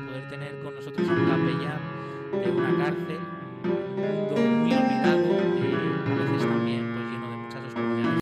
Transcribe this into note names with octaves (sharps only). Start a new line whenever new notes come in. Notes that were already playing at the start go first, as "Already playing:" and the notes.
Already playing: C#3
F3
E3
C#3
E3
G3
F3
E3
F3
F3
G3
G3
G#3
A#3
C4
F3
G3
F3
C#3
E3
C#3
E3
C#3
A#2
A#2
E3